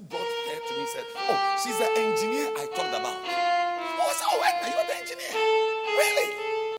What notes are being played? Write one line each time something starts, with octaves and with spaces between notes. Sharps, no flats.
A#4
A#4
G4
A4
F#4
F4
E4
F4
A4
G#4
A4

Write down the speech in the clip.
brought her to me said, Oh, she's the engineer I talked about. Oh, I said, Oh, Edna, you're the engineer. Really?